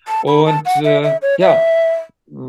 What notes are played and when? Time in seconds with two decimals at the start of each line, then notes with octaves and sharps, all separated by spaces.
0.08 A5
0.28 B5
0.46 A5
0.66 F#5
0.85 E5
1.04 E5
1.22 C#5
1.41 E5